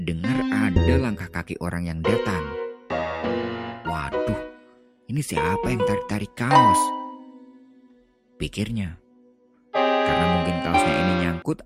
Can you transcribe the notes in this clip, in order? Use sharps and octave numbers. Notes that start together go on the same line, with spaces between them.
C4
E2 A#5
B3 F#4 A#4 C5 C6 F#7
E2 C#5 D#5 F5
F#1 A#2 A#3 B3
F5 A#5 F6
D#4 F#4 B4
A#4
F#3
B4
C4 D#4 B5
C4 G4 G#4 C#5 D#5
F3 G3 D4 C#5 G5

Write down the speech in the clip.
dengar ada langkah kaki orang yang datang. Waduh, ini siapa yang tarik-tarik kaos? Pikirnya. Karena mungkin kaosnya ini nyangkut